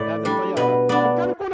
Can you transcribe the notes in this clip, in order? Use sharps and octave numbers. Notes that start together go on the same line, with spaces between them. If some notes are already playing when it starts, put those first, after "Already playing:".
Already playing: A2 D5
G3 D4
B2 B4
B3 D4 D5